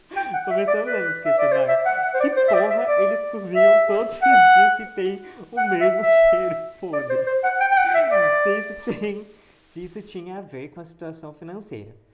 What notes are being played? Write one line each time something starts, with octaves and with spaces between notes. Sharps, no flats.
G5
F#5
E5
D5
B4
E5
D5
C5
E5
F#5
F#5
C5
D5
C5
E5
D5
E5
D5
E5
F#5
F#5
E5
E5
D5
C5
C5
F#5
G5
G5
F#5
E5
D5